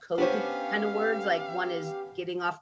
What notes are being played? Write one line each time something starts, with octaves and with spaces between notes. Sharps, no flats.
B3 C#4 D4 G4 C5 F5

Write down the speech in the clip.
code kind of words. Like one is getting off